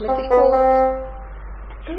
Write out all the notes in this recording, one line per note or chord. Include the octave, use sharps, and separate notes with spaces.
C4
B3
C4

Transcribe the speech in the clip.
מתיקות. אין